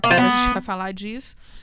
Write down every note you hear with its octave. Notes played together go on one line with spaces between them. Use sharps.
A#3
F3
B3